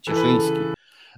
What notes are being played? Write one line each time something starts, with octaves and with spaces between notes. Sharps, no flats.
E3 A4
B4
A4
C#3